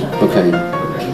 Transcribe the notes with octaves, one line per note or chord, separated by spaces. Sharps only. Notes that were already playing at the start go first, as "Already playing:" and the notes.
Already playing: C#2
F3 A#4 A#5
F2 D#5 D#6
F3 F5 F6
D#2 C#5 C#6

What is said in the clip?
不可以，